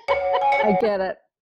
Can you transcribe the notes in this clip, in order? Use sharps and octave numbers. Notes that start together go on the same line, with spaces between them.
C#5 F#5
G#5
C#5 F#5